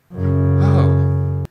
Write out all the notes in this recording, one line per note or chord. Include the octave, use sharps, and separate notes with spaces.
F#2 C#3